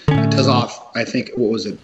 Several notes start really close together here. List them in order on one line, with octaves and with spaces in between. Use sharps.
D3 C#4 A2 A3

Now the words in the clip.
It does off, I think, what was it?